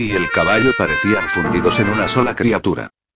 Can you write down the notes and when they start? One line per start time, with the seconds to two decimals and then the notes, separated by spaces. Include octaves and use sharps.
0.10 C5
0.29 A#4
0.86 C5
1.05 F4
1.20 F4
1.25 G4
1.44 C2 A#2 A3
1.65 D#5
1.74 D5
1.83 C5
1.92 A#4
2.01 A4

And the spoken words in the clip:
y el caballo parecían fundidos en una sola criatura.